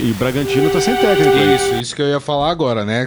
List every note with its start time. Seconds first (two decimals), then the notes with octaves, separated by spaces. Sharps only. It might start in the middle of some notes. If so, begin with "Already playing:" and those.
0.37 G4 F#5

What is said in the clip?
E o Bragantino tá sem técnico aí. Isso, isso que eu ia falar agora, né?